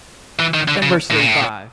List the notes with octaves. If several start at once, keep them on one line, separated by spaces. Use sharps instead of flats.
E3
D#3
D3
C#3
A2
A#2
A2